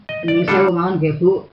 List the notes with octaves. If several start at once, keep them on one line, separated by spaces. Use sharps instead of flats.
D#5
D5
D3 G3 D4 F4 A4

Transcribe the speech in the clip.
nun mawon nggih bu.